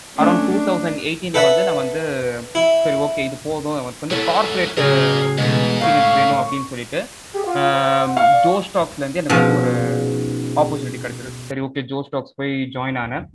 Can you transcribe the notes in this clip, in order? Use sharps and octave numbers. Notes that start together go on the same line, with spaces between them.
A3 C#4 D4
D4
A4 B4 E5 F#5
E4
G#2 F#3 E4 A4 C#5
A2 C#3 F#3 F4 G#4 A#4
G#2 B2 E3 G#3 A3
A2 D3 F5 C#6
G4 G#4
F4 F#5
C5
F5 C#6
D5
B2 F3 C#4 D#4 G#4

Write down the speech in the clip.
அரௌண்ட் டூ தௌசண்ட் எயிட்டீன்ல வந்து நான் வந்து சரி ஓகே இது போதும். எனக்கு வந்து கார்பரேட் எக்ஸ்பீரியன்ஸ் வேணும் அப்படின்னு சொல்லிட்டு ஜோ ஸ்டாக்ஸ்லேருந்து எனக்கு வந்து ஒரு ஆப்பர்ச்சுனிட்டி கிடைச்சது. சரி ஓகே ஜோ ஸ்டாக்ஸ் போய் ஜாயின் ஆனேன்.